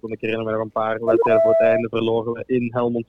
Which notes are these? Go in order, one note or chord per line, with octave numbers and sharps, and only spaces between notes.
E5
F4
A#4
B5
E5